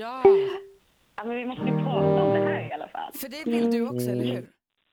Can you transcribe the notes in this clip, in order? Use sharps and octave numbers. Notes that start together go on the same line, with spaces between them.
G4
D#3 G3 A#3
F#2 D#3 G3
A#2 D#3
A#3
B2